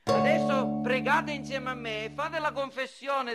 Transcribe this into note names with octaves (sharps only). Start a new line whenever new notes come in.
D2 C#5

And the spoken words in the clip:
adesso pregate insieme a me e fate la confessione